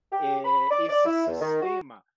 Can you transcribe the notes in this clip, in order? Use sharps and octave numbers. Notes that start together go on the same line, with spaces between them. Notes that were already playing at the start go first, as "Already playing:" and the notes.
G4
B5
D5
D5
E4
E2
D#3
F#4